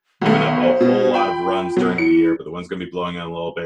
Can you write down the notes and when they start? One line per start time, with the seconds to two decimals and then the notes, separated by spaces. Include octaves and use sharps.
0.21 B1 B2 D#3 A3
0.62 C5
0.81 B2
1.14 F4 G5 B5
1.76 B2 F#3
1.98 E4 C#7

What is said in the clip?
given up a whole lot of runs during the year. But the wind's going to be blowing in a little bit.